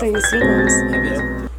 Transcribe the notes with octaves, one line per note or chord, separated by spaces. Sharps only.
G6
G#6
A6
B2 G#3 C4 A#6
A6
A#6
A#6
A#6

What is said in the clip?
Tem faleceu. cinco anos. É mesmo? É,